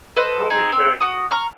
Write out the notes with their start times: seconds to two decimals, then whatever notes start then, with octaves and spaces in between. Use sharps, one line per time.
0.16 A4 B4 C5 D#5
0.50 C4 D#4 G#4
0.72 C4
1.00 F#4 D#6
1.31 A#5 C#6 F6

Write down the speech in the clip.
chumbo e sangue,